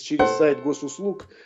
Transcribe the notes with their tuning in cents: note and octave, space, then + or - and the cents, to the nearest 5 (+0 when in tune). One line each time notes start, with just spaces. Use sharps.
A4 +0 C5 +20 F#5 +25